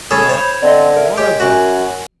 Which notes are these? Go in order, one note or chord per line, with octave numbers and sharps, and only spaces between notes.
C#4 G#4 A4 B5
C5 C#5 G6
D3 C4 D5 D#5
A#4 E5
G#3 G4 C#5
F#2 F#4 G#5